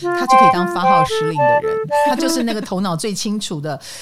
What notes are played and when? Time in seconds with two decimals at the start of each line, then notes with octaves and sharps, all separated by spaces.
0.01 F4
0.27 C5 G5 C6
0.55 F4
0.82 C5 G5 C6
1.08 A4
1.35 D5 A5
1.62 A4
1.89 D5 A5
2.16 E4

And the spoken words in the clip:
他就可以当发号施令的人，他就是那个头脑最清楚的、